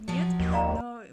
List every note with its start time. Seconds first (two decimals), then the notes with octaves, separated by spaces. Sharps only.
0.08 F3 F#3
0.40 D#2
0.52 D5 F5 A#5